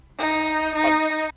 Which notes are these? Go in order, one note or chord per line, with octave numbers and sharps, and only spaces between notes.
D#4
D#4